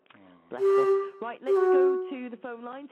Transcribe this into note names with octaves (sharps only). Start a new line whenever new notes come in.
G4
G4
F#4